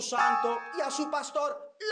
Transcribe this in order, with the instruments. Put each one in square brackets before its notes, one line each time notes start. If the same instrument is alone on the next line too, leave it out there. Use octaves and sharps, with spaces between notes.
[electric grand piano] G5 G#5 C#6 D#6 E6 A6